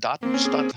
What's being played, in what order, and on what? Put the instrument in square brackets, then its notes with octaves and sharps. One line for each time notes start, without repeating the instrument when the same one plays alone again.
[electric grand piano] A#3 [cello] C4
[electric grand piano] C#4
G#4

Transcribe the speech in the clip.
Datenbestand